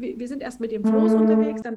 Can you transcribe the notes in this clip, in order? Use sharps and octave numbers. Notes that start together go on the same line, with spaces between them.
A3